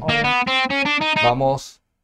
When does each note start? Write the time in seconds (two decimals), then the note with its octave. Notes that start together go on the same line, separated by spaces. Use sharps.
0.09 A#3
0.24 B3
0.48 C4
0.71 C#4
0.86 D4
1.01 D#4
1.17 D#4